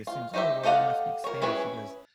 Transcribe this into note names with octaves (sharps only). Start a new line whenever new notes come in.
F4
D#4 E4 G4 C5 E5
G4 A4 D#5 F5 F#5
A#4 C#5
C#4 E4 G#4 B4 C#5